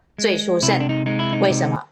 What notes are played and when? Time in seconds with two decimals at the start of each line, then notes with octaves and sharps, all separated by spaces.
0.18 G#3
0.62 C3 E4
0.72 D#4
0.80 D4
0.89 D#4
1.06 G#3 D#4
1.19 E4
1.33 D#4
1.50 C3